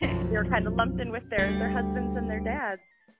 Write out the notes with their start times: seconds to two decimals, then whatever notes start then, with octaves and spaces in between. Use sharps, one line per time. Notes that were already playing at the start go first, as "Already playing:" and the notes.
0.02 B1 F#2 F3
1.38 D2 G3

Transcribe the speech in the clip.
they were kind of lumped in with their, their husbands and their dads.